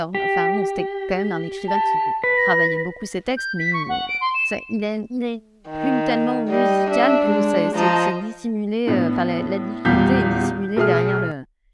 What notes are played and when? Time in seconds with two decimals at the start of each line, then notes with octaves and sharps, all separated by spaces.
0.15 G4
1.68 A5
2.24 B4
2.37 A#6
3.37 G6
3.59 B6
3.73 C#6
3.89 F#5
4.08 D7
4.21 C6
4.34 E7
5.70 D#3
6.49 G3 D#5
6.90 D4 E5
7.25 G#3
7.75 F3 D#5 A5 A#5
8.87 A2 B3 D4
9.85 D#1 E2 G3 F5 G6 B6
10.76 B1 A3 G#4 F6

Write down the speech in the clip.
Hein. Enfin, non, c'était quand même un écrivain qui travaillait beaucoup ses textes, mais il, est, il est plume tellement musicale que c'est dissimulé, euh, enfin la, difficulté est dissimulée derrière, le,